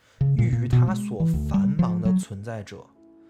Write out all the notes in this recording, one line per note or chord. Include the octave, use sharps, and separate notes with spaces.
C#3
A#2
A#2
B2
G#3
E3
D2
G3
F3
F#3